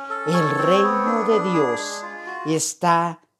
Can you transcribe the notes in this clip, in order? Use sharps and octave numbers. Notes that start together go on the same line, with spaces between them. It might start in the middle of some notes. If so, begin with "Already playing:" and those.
Already playing: C#4
A4
C#5
C4
B3
D4
D4
G#4
G#3
F4
F#4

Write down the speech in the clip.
El reino de Dios está